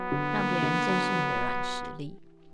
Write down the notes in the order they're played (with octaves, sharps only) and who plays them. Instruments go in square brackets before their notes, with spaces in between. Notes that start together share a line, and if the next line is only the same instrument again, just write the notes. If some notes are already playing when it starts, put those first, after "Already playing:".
Already playing: [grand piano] F#3 [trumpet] B3
[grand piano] D3
A#3
D3
F#3
F#3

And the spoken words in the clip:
让别人见识你的软实力？